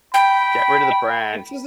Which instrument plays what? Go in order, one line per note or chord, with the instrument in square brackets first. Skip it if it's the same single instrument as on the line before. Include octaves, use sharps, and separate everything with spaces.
[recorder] G5 [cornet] B5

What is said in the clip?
Get rid of the brand. This is